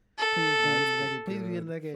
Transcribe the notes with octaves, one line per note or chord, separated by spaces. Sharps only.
A4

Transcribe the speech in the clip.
Please be in the decade. Please be in the decade.